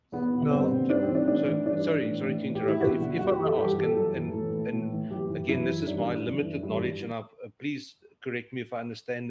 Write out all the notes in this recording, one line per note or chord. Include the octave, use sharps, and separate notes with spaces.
E2 B3
B2
G2 C4
D3
G2 D4
C4
E3
D4
A2 D4
E3
G2 D4
E3
A2
E3
A2
G4
E3
E4
G4
E2 F#4
D3
F#2 F#4
G4
E3
A4
G2 G4
G4
E3
A4
F#2
E3
A2
E3
A2
E3
F#2 G4
E3
F#2 E4
E3
G2 D4
E3
F#2
E3
G2
E3